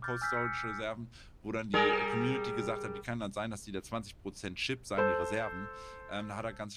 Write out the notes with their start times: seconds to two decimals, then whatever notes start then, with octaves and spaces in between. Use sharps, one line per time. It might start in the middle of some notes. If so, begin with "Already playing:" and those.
0.02 D6 F6 G6 A6
0.21 G#5 E6 F6 G6 B6
0.33 B6 C#7
1.74 G3 G#4 A#4
4.97 A4 C5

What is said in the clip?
Cold Storage Reserven, wo dann die äh, Community gesagt hat, wie kann das sein, dass die der 20% Chip seien, die Reserven. Ähm, da hat er ganz